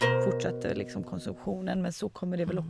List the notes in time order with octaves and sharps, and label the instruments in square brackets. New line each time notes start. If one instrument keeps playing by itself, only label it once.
[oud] B2 A#4 C5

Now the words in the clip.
fortsätter liksom konsumtionen. Men så kommer det väl mm.